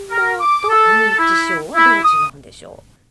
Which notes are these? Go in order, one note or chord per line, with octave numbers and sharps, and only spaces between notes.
A#4
D6
A4
E4
E4
D#6